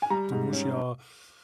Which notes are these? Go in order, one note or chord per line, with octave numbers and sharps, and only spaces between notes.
G#5
G3 A#5
G#2
C#4